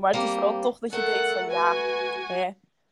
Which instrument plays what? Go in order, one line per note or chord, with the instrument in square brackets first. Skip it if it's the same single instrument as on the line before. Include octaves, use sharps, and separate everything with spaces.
[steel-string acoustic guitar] G3 A#3 C4
[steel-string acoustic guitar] A3 [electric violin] A4 F#5 [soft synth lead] A#4
[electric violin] F#4 G#5 [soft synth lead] B4